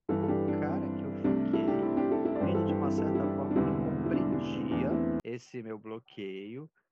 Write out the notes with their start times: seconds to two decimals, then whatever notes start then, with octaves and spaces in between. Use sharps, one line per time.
0.09 G1 G2 E3 E4 A4
0.23 A4
0.28 D4 G4
0.48 D4
0.67 C4
1.24 C2 C3 A3 D4
1.53 E4 A4
1.68 D4 G4
1.82 C4 E4
1.97 D4 G4
2.11 E4 A4
2.25 E4 A4
2.35 D5
2.40 G1 G2 E3 G4 C5
2.54 E4 A4
2.69 D4 G4
2.83 C4 E4
2.98 A4
3.07 G4
3.15 E4
3.24 D4 G4
3.51 D4
3.56 E1 E2 D3 G3 C4 E4
4.06 E4
4.14 D4
4.32 D4
4.52 C4
4.71 E2 E3 A3 D4
4.91 C4 E4